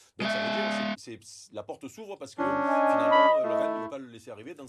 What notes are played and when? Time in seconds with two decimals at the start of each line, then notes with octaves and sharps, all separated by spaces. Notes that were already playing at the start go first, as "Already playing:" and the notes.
0.22 G#3 E5
2.38 G1 C#4 D4
2.68 D#5 G#5
3.11 B5
3.44 A3 E4